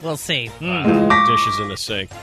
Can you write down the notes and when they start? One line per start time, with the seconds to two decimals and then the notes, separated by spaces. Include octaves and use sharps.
0.84 C#2 E3 G#3
1.10 C#6 D6 A#6 B6